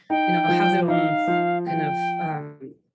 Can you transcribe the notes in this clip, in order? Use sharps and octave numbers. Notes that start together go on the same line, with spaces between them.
D#4 G5
F3
D#4 F5
F3
F3 G5